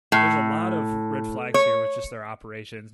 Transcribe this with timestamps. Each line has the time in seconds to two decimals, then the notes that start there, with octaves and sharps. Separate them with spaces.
0.12 A2
1.54 C#5